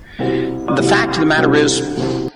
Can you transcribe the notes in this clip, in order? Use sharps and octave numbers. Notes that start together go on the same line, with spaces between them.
C2 B2 G3 C4 E4
C2 B2 G3 C4 E4
C2 B2 G3 C4 E4
C2 B2 G3 C4 E4